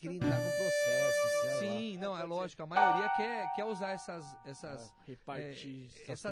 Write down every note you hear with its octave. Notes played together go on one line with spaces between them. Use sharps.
B2 D4 D5
F#5 G5 A5 A#5 D6 F#6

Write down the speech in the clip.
queria entrar com processo, sei lá. Sim, não, é lógico, a maioria quer, quer usar essas, essas, Repartir é, essas essas